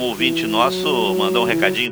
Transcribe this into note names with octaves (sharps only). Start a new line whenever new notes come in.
E3
F#3
F#3
E3
F#3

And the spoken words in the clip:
ouvinte nosso mandou um recadinho